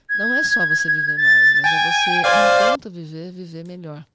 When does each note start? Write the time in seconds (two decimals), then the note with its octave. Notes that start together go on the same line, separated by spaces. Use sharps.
0.10 G#6
1.17 A6
1.64 G5 G#5
2.24 C5 D5 F5